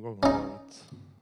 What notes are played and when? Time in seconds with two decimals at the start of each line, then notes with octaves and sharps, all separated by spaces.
0.23 C#4 D#4